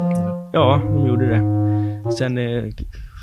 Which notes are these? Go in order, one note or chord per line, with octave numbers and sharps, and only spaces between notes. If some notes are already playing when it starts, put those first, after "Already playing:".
Already playing: F3
G#2
G2
G#2
A#2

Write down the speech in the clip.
Kan man säga. ja, de gjorde det. Sen eh,